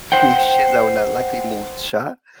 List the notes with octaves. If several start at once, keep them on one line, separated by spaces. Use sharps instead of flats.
C5 F#5 G5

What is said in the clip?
mi è scesa una lacrimuccia,